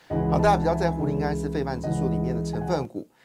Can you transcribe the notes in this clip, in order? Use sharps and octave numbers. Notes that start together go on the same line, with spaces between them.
C#2 C#3 E3 D#5 F#5
F#5 A5
A5
E5 G#5
C#2 C#3 E3
C#2 C#3 E3 D#5 F#5
G#5
F#5